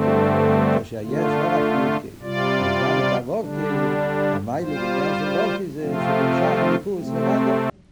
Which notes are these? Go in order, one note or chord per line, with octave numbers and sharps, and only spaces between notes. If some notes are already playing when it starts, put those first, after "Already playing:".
Already playing: G2 D3 A3 C4
D3 A3 F4
C3 G3 F4 D5
D3 G3 D4
G3 F4 C5
C3 F3 A3 C4 F4
C3 A3 C4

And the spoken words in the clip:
כן. כשיש לא רק יודקי, יש גם את הוובקי, המיילה בעניין של וובקי זה שיומשך הליכוס למטה.